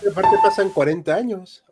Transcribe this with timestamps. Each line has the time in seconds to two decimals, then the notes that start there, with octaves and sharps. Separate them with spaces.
0.23 A5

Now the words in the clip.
Es aparte pasan 40 años.